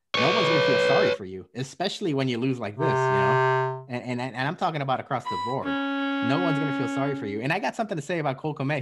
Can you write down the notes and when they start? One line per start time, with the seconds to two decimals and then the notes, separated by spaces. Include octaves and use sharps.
0.15 B4 C#5
2.78 C3
5.26 B5
5.64 C#4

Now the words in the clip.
no one's gonna feel sorry for you, especially when you lose like this, you know. And and, and I'm talking about across the board. No one's gonna feel sorry for you. And I got something to say about Cole Kmet.